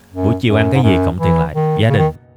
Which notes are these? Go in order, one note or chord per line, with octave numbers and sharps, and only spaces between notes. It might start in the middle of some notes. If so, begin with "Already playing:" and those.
F#2
F#2
G#2
F#2
E3
D#3
C#3
D#3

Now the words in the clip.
buổi chiều ăn cái gì, cộng tiền lại. Gia đình,